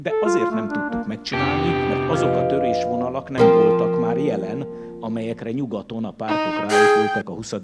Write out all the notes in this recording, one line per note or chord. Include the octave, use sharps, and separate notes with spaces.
A4
F4
F4
A3
D4
A#3
F2 C3 B3 D4 G4
F3 F4 B4 D#5 F5
F3 A#3 C4
D#4
G#4 G5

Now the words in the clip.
de azért nem tudtuk megcsinálni, mert azok a törésvonalak nem voltak már jelen, amelyekre nyugaton a pártok ráépültek a 20.